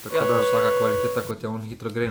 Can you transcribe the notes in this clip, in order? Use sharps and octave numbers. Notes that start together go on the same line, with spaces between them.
B4 C#5